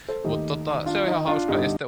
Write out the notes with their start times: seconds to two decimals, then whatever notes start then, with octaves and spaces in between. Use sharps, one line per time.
0.08 A4 C5
0.24 D#2 D#3 A3 D#4 G4
0.86 D4 F4
1.07 D#4
1.27 D4 F4
1.48 G1 G2 D3 D#4 G4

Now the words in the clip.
Mutta tota, se on ihan hauska. Ja sitten